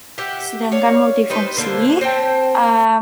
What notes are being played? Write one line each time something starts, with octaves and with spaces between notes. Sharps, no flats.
G4 E5 F#5 G5
C#5 D5 F5
G3 D#4 B4 C5
D3 A#3 C5 A5
C4 C5 G5 A5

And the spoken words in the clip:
Sedangkan multifungsi eh,